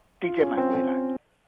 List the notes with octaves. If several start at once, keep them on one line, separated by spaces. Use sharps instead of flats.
F4
C#4
C4
C4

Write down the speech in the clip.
低阶买回来，